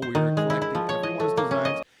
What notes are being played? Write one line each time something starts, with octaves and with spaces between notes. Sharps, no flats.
C5
D#3
G#3
E4
E4
F3
C#5
D#5
A3
A#3
C#4
D#5